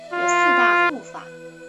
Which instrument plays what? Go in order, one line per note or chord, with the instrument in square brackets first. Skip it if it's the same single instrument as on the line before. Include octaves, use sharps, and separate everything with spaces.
[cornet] F4